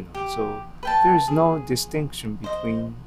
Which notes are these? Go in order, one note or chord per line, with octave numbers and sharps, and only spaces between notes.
G4
B4 G5 A5
G#4
C5 D#5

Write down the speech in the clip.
know. So there is no distinction between